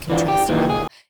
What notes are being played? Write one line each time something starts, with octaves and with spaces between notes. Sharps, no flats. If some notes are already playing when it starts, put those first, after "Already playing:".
E3 D4 F4
G4
A#2 D#3 E3 A#3
G#4